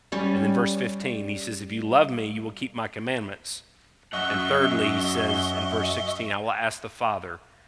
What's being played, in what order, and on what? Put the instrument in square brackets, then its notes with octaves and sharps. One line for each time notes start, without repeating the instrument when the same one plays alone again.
[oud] G3 C#4
[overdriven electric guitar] F#2 F#5 [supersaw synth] D#5 E5 C#6 [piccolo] G7